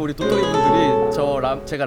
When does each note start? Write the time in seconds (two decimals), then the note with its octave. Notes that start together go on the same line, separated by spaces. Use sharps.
0.20 B2 G#3 C#4 C5
0.32 B4
0.43 G#4
0.54 A4
0.65 B2 G#3 C#4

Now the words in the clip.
우리 도토리 분들이 저 람, 제가